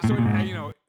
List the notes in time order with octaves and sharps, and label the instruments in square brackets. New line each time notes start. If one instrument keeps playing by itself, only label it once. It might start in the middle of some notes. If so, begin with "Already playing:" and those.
[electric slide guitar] A2
B2
A#2
G#2